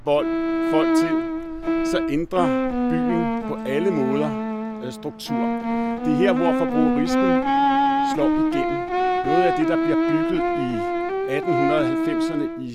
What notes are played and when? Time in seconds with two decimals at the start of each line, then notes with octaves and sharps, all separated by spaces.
0.19 E4
1.64 E4
2.37 C4
2.74 B3
3.09 A#3
3.46 A3
5.27 A#3
5.64 A#3
6.01 B3
6.37 C4
6.73 B3
7.09 C4
7.46 C#4
8.18 D#4
8.55 F4
8.91 F#4
9.28 F#4
9.65 E4
10.37 F4
10.74 F4
11.09 G4
11.46 F4
11.82 E4